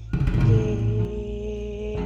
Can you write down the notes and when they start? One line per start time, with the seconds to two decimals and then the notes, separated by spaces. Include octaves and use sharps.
0.13 D3
0.20 A3
0.27 G3
0.34 G#2
0.41 A2